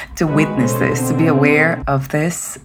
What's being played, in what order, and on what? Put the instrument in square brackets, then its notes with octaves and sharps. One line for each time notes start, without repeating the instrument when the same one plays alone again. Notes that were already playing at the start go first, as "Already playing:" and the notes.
[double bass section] D#3 G#3 [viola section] F#4 B4
[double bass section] B2 [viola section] C#4 A4 C5
[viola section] D3 C4